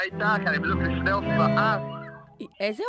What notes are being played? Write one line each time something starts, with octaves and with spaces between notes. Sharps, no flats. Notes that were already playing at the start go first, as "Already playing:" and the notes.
F2 E3 G3
E2 C3 F3 C4
C#3 E3 G#3 E4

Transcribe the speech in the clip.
איתך? אני בדיוק לפני הופעה. איזה